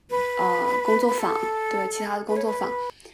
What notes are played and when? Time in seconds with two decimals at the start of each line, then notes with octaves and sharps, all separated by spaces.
0.10 B4
1.08 B4
1.19 A4
2.28 B4
2.36 C#5
2.46 B4